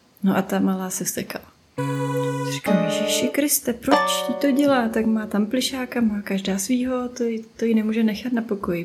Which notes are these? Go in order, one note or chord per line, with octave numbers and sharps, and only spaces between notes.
C#3 B4
G#3 A3 D4 A4 D#5
F#3 D5 A5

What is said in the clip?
No a ta malá se vstekala. Říkám, Ježíši Kriste, proč jí to dělá? Tak má tam plišáka, má každá svýho, to, jí, to jí nemůže nechat na pokoji.